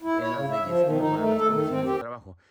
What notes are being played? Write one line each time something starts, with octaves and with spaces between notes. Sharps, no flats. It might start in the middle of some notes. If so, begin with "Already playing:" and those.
E4
C#5
C#3
E5
F3
D#3
D#4
A3
A4
D#3
C4
G4